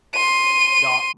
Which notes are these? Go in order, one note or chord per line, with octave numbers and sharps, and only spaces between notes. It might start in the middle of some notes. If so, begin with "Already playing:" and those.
C6 D#7